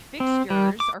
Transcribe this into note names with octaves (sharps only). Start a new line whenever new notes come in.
C4
G3
D6